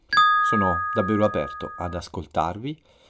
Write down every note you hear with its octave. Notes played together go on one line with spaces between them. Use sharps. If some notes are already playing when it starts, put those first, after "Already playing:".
D#6 G#6